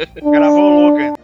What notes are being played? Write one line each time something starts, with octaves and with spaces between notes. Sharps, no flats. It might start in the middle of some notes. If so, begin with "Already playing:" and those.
D4